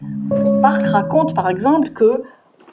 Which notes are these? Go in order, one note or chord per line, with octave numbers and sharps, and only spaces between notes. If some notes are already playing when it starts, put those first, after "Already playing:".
Already playing: D3 G#3 C#4
D3 G#3 C#4 C#5
E3 B3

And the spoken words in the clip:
Parc raconte par exemple que